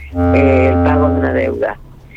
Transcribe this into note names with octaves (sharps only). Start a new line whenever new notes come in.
F2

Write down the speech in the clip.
eh, el pago de una deuda.